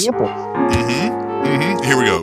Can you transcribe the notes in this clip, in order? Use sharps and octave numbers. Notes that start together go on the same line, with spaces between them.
G#2 G4 A4
G#4 A#4
F3 A#3 C#4
G#2 G#4 A#4
G4 A4
F3 A#3 C#4
G#4 A#4
G#2 G4 A4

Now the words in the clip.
examples. hmm here we go.